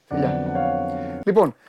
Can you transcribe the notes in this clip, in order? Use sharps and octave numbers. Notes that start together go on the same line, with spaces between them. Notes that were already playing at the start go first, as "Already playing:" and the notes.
F2 D3 F#3 B3 D5 F#5
F#5
C#5 F5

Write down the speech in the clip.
Φιλιά. Λοιπόν,